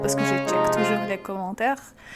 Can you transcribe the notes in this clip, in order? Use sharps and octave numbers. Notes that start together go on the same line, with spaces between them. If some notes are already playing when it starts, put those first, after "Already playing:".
Already playing: C#3 G#3
C#4
C3 F3 G#3 D#4
F4